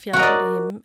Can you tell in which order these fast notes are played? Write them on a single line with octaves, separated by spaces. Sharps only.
F#4 A#4 D#5 D5